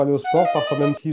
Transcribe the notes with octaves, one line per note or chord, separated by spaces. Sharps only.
F#5
F5
D#5
D5
D#5
D#5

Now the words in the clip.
aller au sport. Parfois, même si